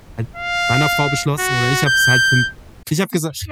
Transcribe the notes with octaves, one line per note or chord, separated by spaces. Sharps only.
F5
F#4
G6